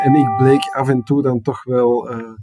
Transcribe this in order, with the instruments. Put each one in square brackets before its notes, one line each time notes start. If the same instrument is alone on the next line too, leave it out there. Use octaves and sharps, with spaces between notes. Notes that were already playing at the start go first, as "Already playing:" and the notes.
Already playing: [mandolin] G4